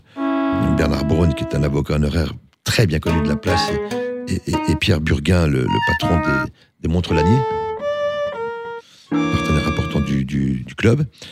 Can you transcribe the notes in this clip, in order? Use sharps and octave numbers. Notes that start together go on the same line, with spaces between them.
C#4 E4
E4
A3 D#4
D#3 G#3 C#4
G#3
B3
D#4
A#5
A6
D#4 F5
F6
A4
D5
A#4
E3 A#3 D4 C#5 G#5 D6 E6